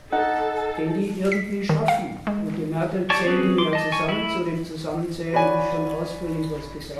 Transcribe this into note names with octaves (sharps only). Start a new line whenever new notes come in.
D#4 A4 F#5
B6
D#3
F5
G#3
G4 C#5 D5 A5 C#6
C4 C#4 G#4 B4
C6 D6
D#5 A5
G#5 C#6
E4 B5
F#4 B4 C#5 D5 G#5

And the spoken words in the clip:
den die irgendwie schaffen. Und die Merkel zählt ihn ja zusammen, zu dem Zusammenzählen ist schon ausführlich was gesagt